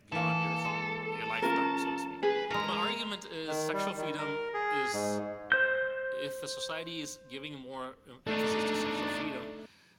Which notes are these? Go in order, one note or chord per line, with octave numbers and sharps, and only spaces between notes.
E3 A#3 A4
G#3
C#4 F4 A#4
G#4 B4
G#3 A3 A#4 A#5
D#3
G3
D#3
A#4
G#4
G#2
C5 G6
A3 D4 D#4 A4